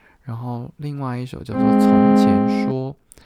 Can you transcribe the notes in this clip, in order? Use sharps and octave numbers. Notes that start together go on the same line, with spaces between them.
G#3 C4